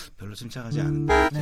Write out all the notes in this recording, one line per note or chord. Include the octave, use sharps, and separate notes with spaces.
D3 D4 E4
C2 C4 D#4 E4 G#4 A#4 G5